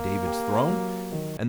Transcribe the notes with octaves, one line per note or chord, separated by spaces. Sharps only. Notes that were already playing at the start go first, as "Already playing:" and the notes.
Already playing: A#3
G4
F#3
D#3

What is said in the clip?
David's throne, and